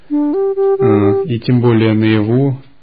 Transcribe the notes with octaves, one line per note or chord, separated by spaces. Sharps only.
D4
G4
G4
G4
G4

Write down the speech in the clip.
э, и тем более наяву,